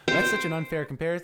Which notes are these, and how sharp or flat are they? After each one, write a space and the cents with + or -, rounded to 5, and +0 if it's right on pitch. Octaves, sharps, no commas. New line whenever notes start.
C5 +0 G5 +0